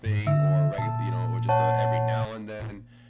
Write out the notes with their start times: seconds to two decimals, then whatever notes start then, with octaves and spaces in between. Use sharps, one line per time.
0.06 G#2
0.27 D3 E5 E6
0.78 A#2 A5 E6
1.49 C#5 F#5 A5